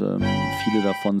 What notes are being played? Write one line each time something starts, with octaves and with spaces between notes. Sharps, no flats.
G1 C#4 G5 B5 G6
G6 C#7